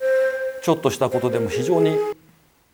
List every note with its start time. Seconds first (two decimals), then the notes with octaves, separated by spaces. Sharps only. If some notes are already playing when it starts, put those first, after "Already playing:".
Already playing: C5
1.12 C5
1.32 A#4
1.52 G#4
1.72 G#4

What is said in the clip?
ちょっとしたことでも非常に